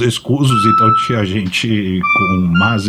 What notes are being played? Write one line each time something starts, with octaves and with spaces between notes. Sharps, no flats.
E6
D6
F6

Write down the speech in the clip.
escusos, então tinha gente com más